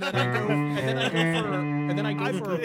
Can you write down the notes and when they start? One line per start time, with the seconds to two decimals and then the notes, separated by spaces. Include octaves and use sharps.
0.13 B2
0.46 D3
0.79 C3
1.11 E3
1.45 D3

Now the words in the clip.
then I go and then I go for and then I go I'm, for a